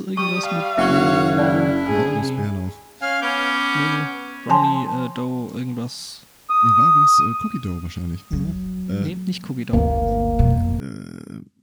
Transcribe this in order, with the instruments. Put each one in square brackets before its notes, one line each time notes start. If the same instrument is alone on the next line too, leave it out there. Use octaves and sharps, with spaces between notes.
[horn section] G3 [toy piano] C#6 [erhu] D#6
[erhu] F5
[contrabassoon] F#1 [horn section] F#4 C#5 [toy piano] E5 F#5 C#6
[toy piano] C#4 D5 [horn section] D4 E4
[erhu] G#4
[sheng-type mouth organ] C#4 G#5 F6 [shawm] F5
[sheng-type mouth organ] B3 D6 G6 [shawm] C#4
[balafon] F3 G#5 A5 C6
[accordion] D#6
[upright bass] F#3
[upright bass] G1 D2 [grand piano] A#3
[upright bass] F2 B2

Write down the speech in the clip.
Irgendwas mit äh, Brownie. Erdnussbärlauch. Nee, nee. Brownie äh, Dough, irgendwas. Mir war übrigens äh, Cookie Dough wahrscheinlich. Mhm. Äh, nee, nicht Cookie Dough. äh,